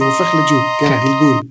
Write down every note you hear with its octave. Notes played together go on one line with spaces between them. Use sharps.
D#5 A#5 C6 D#6